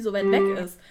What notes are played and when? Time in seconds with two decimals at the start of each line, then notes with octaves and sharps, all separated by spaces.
0.21 G3 G4
0.38 G4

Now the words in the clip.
so weit weg ist?